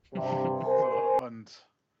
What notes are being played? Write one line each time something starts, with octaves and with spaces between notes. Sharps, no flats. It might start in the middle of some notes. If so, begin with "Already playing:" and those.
G2 C3
A#4 C5 G#5